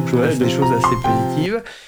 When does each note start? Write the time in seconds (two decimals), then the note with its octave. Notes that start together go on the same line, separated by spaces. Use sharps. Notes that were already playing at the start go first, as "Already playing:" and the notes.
Already playing: C3 E3
0.41 C3 F3
0.62 A#5
0.84 C6
1.04 C3 F3 G5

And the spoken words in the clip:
où je passe des choses assez positives